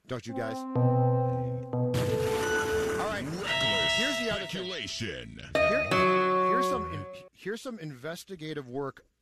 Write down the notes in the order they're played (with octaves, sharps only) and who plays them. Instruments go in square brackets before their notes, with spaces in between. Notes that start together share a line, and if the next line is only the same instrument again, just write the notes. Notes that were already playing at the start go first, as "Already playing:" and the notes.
[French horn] C4
[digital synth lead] B2
B2
[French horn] A4
[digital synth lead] F#6
[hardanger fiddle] E5 A#5
[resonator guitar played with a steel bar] D#5
F#3